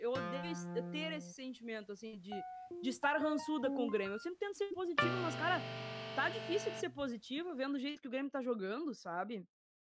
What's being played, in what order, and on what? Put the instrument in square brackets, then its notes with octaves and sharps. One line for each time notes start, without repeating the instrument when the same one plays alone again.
[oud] F3
[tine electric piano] F#5
F4
A5
D#5
A#5
C#4
C6
F6
[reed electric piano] B2 F6 [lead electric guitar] A3 G4 [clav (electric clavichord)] D5